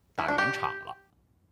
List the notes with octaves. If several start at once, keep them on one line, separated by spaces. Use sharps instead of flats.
E4
D4
G4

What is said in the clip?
打圆场了。